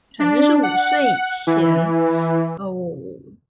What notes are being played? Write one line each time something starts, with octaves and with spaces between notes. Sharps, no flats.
D4
F#5
E3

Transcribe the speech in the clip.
反正是五岁以前，呃，我